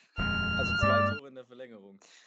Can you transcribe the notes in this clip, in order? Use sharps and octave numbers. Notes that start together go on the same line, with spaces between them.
D#1 F2 G#3 F6
G2 G#3 A#3 D5